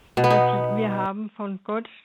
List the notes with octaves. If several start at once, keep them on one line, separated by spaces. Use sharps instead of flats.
B2
B3
D#4